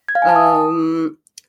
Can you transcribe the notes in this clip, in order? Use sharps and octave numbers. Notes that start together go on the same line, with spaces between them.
G#6
F5
G#5
A5
D#6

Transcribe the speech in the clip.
um,